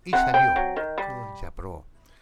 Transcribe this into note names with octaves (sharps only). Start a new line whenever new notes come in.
C3 F#5
C3 G5
F#3
D#3
G3